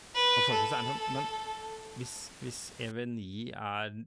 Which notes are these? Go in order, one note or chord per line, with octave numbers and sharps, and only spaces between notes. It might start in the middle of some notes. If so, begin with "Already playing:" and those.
B4
A4